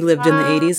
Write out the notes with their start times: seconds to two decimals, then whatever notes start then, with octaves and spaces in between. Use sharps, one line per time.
0.19 B3
0.29 C#4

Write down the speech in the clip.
lived in the 80s